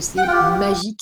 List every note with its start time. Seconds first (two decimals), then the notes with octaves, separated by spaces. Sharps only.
0.18 F#5
0.23 G5
0.28 F4
0.33 G4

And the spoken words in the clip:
c'est magique,